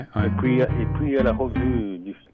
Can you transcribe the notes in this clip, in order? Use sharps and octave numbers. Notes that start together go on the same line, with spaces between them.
F#2 F#3 G#3
C3 D#3
A#1 G2 C3 D#3
A#1 F#2 A3
D1
A#1 D#2 A#2 C4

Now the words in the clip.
Et, puis, et puis il y a la revue du,